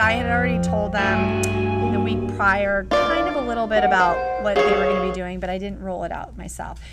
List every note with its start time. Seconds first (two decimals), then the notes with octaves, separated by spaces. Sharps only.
0.01 F2
0.98 G2 A3 E4 F#4 G#5
1.81 A#3 G4
2.91 D4 F4 D5
3.76 A#4 F#5
4.00 C5
4.56 F#3 G#4 C#5 F5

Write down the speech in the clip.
I had already told them the week prior kind of a little bit about what they were going to be doing, but I didn't roll it out myself.